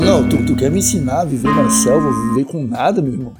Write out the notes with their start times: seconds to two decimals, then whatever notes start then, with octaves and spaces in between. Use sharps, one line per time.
0.01 D2 G#2 B3 C#7
1.44 A#1 A3 C#4 C6 D#6 A#6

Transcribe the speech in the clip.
não. não Tu, tu quer me ensinar a viver na selva, viver com nada, meu irmão?